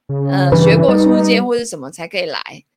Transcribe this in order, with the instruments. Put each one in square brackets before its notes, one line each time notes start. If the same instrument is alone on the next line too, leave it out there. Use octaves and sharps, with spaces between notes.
[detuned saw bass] C#3
[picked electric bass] G2 C#3 [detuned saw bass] E3 [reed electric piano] B4
[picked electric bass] G3 [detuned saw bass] D#4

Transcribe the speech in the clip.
呃学过初阶或是什么才可以来？